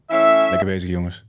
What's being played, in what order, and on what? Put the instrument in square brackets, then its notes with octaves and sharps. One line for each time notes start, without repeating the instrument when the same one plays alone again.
[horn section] E3 A3 C#4 E5